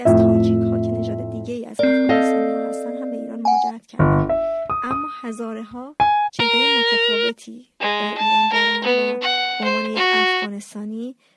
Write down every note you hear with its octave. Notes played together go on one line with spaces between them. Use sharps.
F2 A2 E5
C4 A#4 D5
A4 D#5 F5
F#5 G#5
G1
E5
D#6
D#6
G#5
A#4
G#3
A5
A#4
B3
F#5
C5
F#4